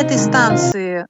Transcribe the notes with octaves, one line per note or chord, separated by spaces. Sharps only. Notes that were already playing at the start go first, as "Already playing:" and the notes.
Already playing: C3 D#4
D#3 G#3
C3 F4